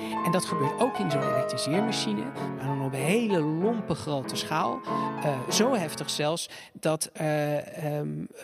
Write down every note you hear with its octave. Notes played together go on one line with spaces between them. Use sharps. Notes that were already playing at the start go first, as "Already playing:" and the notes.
Already playing: A2 E3 A3
A5
C6
D#3 G#3 C6
A5
G#5
F#5
D#3 G#3 E5
D#5
E5
C#3 E3 A3 F#5
G#5
C#3 F#3 A3
A5
D#3 F#3 A3
A5
C3 F#3 A3
A2 E3 G#3
C6
C#3 E3 A3 C6
A5
G#5
C3 F#3 A3